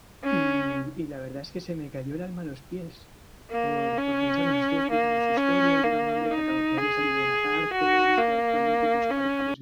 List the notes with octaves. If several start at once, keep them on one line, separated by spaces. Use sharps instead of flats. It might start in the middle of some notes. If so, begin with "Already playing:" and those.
C#4
A#3
C#4
A#3
C#4
A#3
D#4
G#4
F#4
A#3
C#4